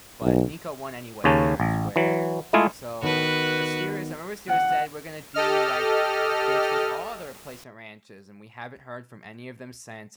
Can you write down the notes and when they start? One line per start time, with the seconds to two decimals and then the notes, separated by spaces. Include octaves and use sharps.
0.22 B1
1.24 D#2 C#3 C#4 A5
1.60 A1
1.96 E3 F#3
2.53 G#3 A3 E4 F4 G#4
3.03 D#3 B3 F#4 B4
4.49 F#5
5.34 G4 A4 D#5 F6